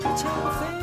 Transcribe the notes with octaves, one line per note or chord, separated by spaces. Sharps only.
D#2 G#5
C#6
D#2
D6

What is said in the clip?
球飞